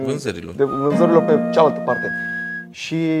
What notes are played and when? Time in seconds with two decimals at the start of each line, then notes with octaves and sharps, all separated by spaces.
0.67 D#6
0.90 F3 G#3 A#3 D#5
1.28 A#3
1.88 G#6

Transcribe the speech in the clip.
Vânzărilor. de vânzărilor pe cealaltă parte. Și